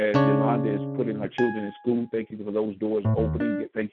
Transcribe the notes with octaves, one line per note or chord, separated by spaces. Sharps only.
C#3 D4 C#5
G#5
A2
D#2
D4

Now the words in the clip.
as Yolanda is putting her children in school, thank you for those doors opening. Thank